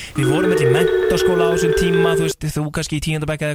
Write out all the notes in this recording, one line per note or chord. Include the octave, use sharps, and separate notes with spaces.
D#4
F#4
G4
A4
A#4
F#4
F#4
A4
A4
F#4
G4
A4
G4
G4
G4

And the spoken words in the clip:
Við vorum allir í mentaskóla á þessum tíma, þú veist, þú kannski í tíundabæk eða